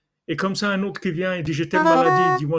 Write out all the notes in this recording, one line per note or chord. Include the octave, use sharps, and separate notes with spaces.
D#4
E4
C4
F#4